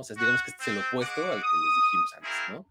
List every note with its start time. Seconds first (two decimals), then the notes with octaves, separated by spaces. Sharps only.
0.17 F#4
0.59 C4
1.01 G#3 F#4 F#5 D6
1.42 D#6
2.22 A#3 C4 C#4 E4 G#4 A#4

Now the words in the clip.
O sea, digamos que este es el opuesto al que les dijimos antes, ¿no?